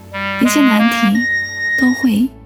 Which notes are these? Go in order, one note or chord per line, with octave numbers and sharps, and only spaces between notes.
G3
G#3
A#3
A#6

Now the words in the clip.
一切难题都会